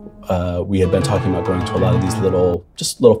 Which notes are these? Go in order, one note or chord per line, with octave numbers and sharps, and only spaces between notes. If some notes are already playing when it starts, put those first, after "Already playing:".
Already playing: G#3
E3
D3
C#3
B2
A2
G#2
A2
B2
A2
G#2